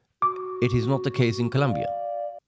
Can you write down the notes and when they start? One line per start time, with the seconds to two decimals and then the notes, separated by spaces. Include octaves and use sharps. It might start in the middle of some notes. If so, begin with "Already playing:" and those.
0.22 F#4 D6
1.67 D5 F5